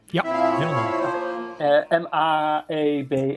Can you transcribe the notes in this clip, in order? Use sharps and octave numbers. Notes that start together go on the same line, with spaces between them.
A#2 F3 C4 E4 E5
F5
E5
C#5
A#2 F3 C4 E4
F5
E5
C#5
F3 A#3 C5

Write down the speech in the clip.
Ja, helemaal. Oké. Okay. M-A-E-B-E.